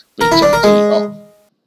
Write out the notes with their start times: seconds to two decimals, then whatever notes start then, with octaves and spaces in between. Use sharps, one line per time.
0.21 A#4
0.32 E4
0.42 D4
0.53 A#4
0.64 G#3